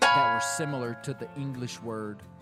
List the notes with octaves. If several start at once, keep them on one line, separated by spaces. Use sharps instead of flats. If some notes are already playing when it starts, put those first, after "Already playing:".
C#5 F5 G#5 B5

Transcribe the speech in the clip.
that were similar to the English word